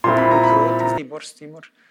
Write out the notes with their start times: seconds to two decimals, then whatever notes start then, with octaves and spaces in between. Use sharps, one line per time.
0.04 A#2 G3 C4 E4 C6
0.18 B5
0.31 A#5
0.44 B5
0.80 A#5